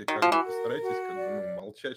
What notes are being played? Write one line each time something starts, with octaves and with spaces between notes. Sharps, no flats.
D#3 F#4
F3
E3
A#4
F#4
D5